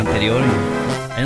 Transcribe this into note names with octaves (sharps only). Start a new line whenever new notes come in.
E2 B4
C#3 G#3 B3